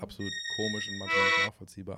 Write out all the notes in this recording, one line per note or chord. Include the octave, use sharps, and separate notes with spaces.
A#6
E4 B4 C#6 A#6